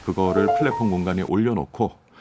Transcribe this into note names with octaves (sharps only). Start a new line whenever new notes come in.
E5
A4
F5
A4
A#5